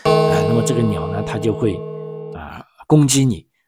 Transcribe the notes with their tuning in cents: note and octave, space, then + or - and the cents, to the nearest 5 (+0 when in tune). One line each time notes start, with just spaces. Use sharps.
D#3 +15 A3 -45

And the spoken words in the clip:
啊，那么这个鸟呢它就会啊攻击你。